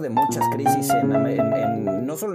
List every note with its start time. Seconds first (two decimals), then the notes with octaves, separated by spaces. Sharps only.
0.17 A5
0.29 A#2
0.41 A#5
0.66 C#3 G5
0.90 F5
1.03 C#3
1.14 E5
1.38 C#3 E5
1.52 E5
1.63 F5
1.75 G3
1.87 E5